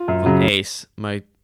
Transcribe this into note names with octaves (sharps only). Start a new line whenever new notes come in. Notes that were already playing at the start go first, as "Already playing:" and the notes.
Already playing: F4
F#2
C#3 F#3